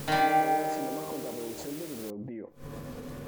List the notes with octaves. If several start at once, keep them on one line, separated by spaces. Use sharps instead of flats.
D#3 G3